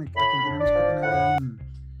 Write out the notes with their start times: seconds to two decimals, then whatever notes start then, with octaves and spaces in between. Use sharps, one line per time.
0.15 A2 B5
0.44 D4
0.59 D5
0.74 F3
1.02 A2 F#5